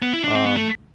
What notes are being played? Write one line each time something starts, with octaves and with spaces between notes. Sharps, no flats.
B3
E4
D4
C4
B3
A3